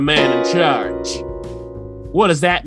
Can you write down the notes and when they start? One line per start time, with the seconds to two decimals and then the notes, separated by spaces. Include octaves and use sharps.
0.16 C#4 F4 F#4 A#4 B4 D#5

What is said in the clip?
man in charge. What does that